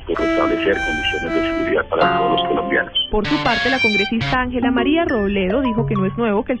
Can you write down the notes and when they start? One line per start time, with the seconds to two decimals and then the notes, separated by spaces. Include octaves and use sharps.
0.16 E4
0.75 G5
1.27 E4
2.01 C#3 F3 F#3 C5 F5
3.25 D3
3.46 C#5 F5
3.75 G5
4.21 C#3
4.63 C4
4.78 F#4
5.09 A6
5.50 D#5
5.65 B5
5.78 C#3
5.95 C#6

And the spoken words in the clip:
por restablecer condiciones de seguridad para todos los colombianos. Por su parte, la congresista Ángela María Robledo dijo que no es nuevo que el